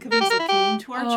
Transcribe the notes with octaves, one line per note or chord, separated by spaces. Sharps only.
A#4
G4
A#4
E4
G4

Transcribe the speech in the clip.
Caviezel came to our oh,